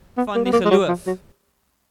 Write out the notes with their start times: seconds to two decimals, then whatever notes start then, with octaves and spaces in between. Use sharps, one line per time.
0.18 B3
0.35 A#3
0.45 B3
0.53 A#3
0.65 G#3
0.71 F#3
0.88 F3
1.07 F#3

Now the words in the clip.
van die geloof.